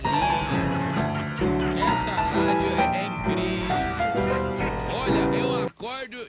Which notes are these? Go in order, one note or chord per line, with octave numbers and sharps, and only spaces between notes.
G1 A#5
A5
G#5
A5
F2 C#3
D2
D3 F#3
B5
B1 A#5
A5
A2 E3 G3
G#5
A#1 G5
A2 F#3
C2 F#5
F5
B2 G3
C5
E1
E2 C#3 E3 G3